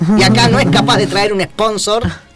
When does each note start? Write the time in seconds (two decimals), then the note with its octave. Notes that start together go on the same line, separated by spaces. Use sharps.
0.19 B2
0.65 C#3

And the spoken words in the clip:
y acá no es capaz de traer un sponsor,